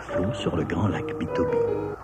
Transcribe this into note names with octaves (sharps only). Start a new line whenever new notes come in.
G#2 D5
G#2
G#2
G#2
G#2
D#3
D#3
D#3
D#3 B4
D#3 A#4
G#2
G#4
D#3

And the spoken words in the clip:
flot sur le grand lac Bitobi.